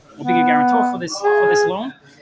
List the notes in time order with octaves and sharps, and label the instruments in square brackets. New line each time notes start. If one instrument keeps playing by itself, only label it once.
[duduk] B3
G#4